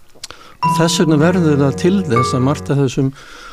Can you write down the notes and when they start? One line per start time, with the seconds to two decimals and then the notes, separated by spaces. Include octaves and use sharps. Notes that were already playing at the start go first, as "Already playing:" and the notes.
0.63 D#3 F3 B5
1.21 F#2 A#3 A#4
2.16 F#2 G#4